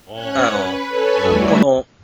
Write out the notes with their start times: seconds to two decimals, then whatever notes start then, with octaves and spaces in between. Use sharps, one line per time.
0.12 C#4 C#5 F#6
0.48 B4
0.88 A4 B4 C#5 G#5
1.26 G3 A3 D4 E4 F#4